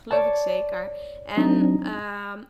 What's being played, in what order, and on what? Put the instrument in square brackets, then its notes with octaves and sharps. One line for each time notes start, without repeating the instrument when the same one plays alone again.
[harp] C#5 D5 A5
[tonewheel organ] F#3 C4 D4 [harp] D#4